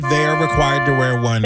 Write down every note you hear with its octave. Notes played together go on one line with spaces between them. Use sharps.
F4 D5